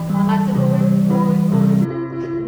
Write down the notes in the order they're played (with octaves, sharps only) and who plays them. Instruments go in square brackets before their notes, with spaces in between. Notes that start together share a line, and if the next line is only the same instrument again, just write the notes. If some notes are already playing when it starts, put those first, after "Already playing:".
Already playing: [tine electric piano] E3
G3
G3
E3
G3
E3
E3
G3